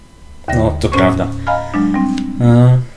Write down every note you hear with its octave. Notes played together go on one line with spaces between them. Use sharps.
D#2 D3 E5 A#6
A2 C#4 C5 C#6
D#5 F5 G#5 A#5 B5 F6
F#3 G#3 D4
G3 C4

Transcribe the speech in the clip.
No, to prawda. E,